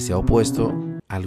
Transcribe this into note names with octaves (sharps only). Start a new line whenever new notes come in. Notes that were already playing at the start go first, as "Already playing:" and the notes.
Already playing: B2
C3
C#3
C#3
D#3
E3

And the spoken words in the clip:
se ha opuesto al